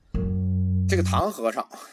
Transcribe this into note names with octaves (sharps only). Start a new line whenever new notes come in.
F#2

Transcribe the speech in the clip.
这个唐和尚